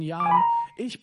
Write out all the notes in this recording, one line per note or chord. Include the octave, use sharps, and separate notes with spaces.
D6
G#5
B5
A#5